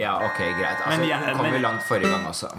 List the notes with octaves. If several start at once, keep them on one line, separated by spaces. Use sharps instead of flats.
D4 C5 G#5 A#6
A#6
G3 E6 B6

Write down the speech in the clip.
Ja, ok, greit. Altså, Men ja, hun kom men- jo langt forrige gang også.